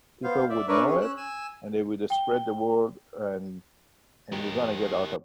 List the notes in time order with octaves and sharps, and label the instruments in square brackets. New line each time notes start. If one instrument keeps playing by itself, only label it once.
[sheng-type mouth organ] B3 C5 F5
D5 E5
D4 A#4 B4 C#5 D5 E5
C4 C#4 G#4 C#5
C#4 E6 F#6
G#5 E6
[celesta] G5 G7
[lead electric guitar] G4 A#4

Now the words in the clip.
people would know it and they would spread the word and and you're going to get out of